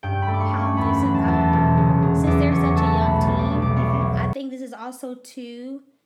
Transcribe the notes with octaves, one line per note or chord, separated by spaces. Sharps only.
G2 G5
B5
A3
D6
C#6
C#4
C#6
E2 B5
B5
F#3
A5
E2
A5
E1
C#3
F#3
E2 D6
F#3 C#6
A3 A5
B1 B5
G3
D6
B1
D6
B1 C#6
F#3